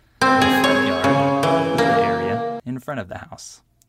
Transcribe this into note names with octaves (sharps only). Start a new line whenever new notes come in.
C4
G#4
C#5
C#3
E3
A#3